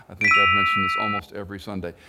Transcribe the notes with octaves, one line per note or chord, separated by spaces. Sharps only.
E6 B6 D7 D#7 F7